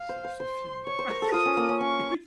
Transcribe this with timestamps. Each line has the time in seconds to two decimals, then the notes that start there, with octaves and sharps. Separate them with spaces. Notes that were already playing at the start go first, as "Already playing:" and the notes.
Already playing: F5
0.09 C5
0.24 C5
0.40 C5 C6
0.86 C#5 C#6
0.99 C5
1.10 A#4
1.22 A4
1.34 F4 D#6
1.45 C#4
1.57 A#3
1.69 C#4
1.80 C#4 C#6